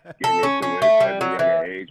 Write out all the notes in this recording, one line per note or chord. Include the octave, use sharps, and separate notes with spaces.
A4
C#4
C#4
A3
G3
F#3
E3